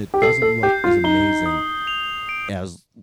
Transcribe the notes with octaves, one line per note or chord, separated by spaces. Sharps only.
G4
A4 C7
A4
G4 G6
F4
D#4 G7
D#6
F7
D7